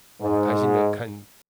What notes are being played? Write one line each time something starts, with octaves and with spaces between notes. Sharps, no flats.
G#2